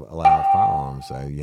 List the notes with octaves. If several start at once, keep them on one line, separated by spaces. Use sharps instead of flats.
G5